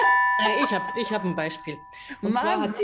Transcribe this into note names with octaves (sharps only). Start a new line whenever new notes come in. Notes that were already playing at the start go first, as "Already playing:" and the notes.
G5 B5 A6